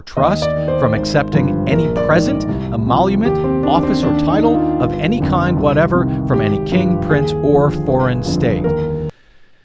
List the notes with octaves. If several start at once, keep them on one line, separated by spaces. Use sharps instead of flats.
D#2 D#5
D5
D#3
C5
G#1
G2 D3 F3
A#1 A#4
D5
G#2 D#3
C2
C3 F3
D#2 G4
C4
D#3 D4
C4
D#2 D4
D#4
D#3
F4
G1
F2 D3 F3
C2
C3 D#3
G#1 G4
G2 F3
D#2 G#4
D3 F3
G1
F2 D3 F3
D#2 A#4